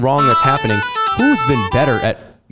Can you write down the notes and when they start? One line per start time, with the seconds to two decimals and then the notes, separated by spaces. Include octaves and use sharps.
0.18 A3 E6
0.31 E4
0.44 G4
0.57 A4
0.69 A4 F#6
0.83 B4
0.95 A4 E6
1.08 G4
1.20 A4 F#6
1.38 E6
1.55 C#6
1.71 G4 B5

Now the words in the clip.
wrong that's happening, who's been better at